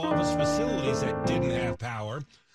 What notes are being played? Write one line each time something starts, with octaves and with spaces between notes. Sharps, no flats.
D#4
D#2 D#3 D4
D4
C4
A3
A3
C2 A#2 F3 C4